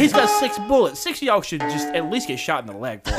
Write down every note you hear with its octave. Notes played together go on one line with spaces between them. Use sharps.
G#4
D3